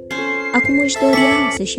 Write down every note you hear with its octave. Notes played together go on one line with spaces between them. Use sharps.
C#4 C5 C7
A4 E5 A5
C#4 D6 B6 C#7 F#7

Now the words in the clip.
Acum își doreau să-și